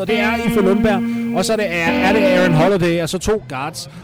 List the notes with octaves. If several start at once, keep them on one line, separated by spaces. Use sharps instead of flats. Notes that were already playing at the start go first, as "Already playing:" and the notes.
A#3
B3 D4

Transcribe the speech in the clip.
Og det er Ife Lundberg, og så er det, er det Aaron Holiday, altså to guards.